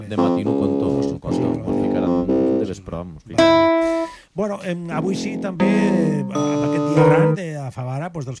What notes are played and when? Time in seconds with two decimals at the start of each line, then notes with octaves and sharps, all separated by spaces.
0.17 F2
0.45 C#2
1.29 F1
1.66 G1
2.06 F2
2.28 C2
3.38 E4
4.91 F1
5.60 E2 G3
6.35 D3 D#6
6.97 D#3 A#4 B4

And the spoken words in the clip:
ma- de matí no conto, No no, no possible, me'ls matí. ficaran de vespre, me'ls Vale, ficaran. vale. Bueno, em, avui sí també, eh, amb aquest dia gran de a Favara, pues, dels